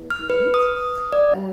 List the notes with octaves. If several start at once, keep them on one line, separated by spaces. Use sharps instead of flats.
F6
B4
D#6
D5